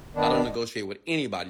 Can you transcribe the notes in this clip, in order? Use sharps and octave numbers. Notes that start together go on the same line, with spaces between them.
D#3 B3 D4